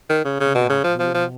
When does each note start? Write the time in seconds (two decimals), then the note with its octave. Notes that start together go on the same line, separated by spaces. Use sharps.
0.10 D#3
0.25 C#3
0.40 C#3
0.55 B2
0.70 C#3
0.84 F3
0.99 F3
1.14 F3